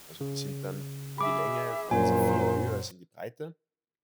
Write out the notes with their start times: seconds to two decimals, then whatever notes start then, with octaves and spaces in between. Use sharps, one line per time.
0.21 C#3
1.18 G#4 E5 B5 D6
1.91 A#1 F#2 A#2 E3 F#3 A#4 C5 G#5